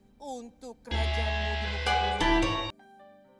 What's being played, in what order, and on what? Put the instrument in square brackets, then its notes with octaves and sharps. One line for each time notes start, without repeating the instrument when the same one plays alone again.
[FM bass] D2 [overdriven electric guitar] G#4 E5
[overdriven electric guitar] B4 C5
[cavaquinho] G#4 D5 F#5
[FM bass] D1 [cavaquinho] E4 A5 [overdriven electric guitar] G4
[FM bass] G#2 [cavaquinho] C#5 [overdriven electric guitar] A#5